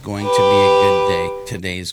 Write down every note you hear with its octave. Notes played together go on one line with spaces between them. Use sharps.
G4 B4